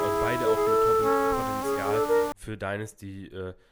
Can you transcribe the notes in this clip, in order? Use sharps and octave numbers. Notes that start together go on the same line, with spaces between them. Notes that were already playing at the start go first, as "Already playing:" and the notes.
Already playing: E4 G#4
A4
G#4
A4
C#4
C4
C#4 G#4
G#4
D4 A4
A#4